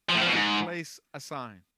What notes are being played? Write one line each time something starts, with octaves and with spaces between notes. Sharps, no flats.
F3
A2
F3
B2
G#2